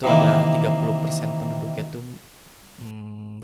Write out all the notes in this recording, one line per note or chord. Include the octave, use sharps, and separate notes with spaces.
C3 D#3 E3 A#3